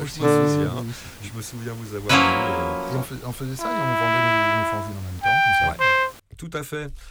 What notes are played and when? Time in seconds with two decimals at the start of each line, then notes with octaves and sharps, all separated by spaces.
0.22 D3
2.09 F3 F#3 A#3 C#4 E4 B4
3.60 E4
5.24 G5
5.80 C5